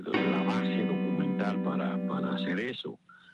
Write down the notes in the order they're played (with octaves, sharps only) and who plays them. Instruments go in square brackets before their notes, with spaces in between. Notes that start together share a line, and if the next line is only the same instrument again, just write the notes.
[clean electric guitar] F#3 G3 B3 C4 D#4 F#4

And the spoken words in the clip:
la base documental para, para hacer eso?